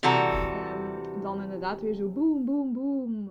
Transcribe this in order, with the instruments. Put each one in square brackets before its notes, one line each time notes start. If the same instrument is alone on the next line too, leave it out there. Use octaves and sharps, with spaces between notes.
[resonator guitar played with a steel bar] C3 E3 G3 F#4 A4 A#5